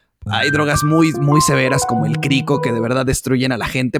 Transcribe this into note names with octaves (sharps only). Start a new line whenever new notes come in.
G#2
G6
D6
F4
C6
B4
F#5
D#3
B4